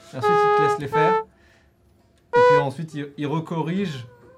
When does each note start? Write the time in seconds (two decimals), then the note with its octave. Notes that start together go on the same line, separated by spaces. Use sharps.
0.24 G#4
0.93 A4
2.34 B4